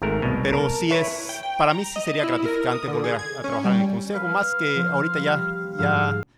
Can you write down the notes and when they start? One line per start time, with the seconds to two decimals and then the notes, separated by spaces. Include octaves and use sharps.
0.02 G#1 G#2 A3 A#4
0.22 C2 B2
0.52 A#4 A5
0.91 E4 B4 C#5
1.29 G5
1.43 G5
1.71 A#5
1.96 D#5
2.24 E4
2.45 A#4
2.71 D#6
2.88 D3
3.04 G#4
3.19 G#6
3.44 C#4
3.64 G3
4.14 B4 F5
4.75 F3 C5
5.20 G3
5.78 G#2 F3 F5 E6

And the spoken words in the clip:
pero sí es, para mí sí sería gratificante volver a, a, trabajar en el consejo, más que ahorita ya, ya